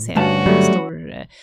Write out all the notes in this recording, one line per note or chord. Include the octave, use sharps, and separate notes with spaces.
D2 G2 C#4 F#4 A5
F#3 G3 A3